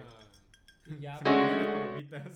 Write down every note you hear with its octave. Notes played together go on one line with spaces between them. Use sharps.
G#3 A3 C#4 D4 F#4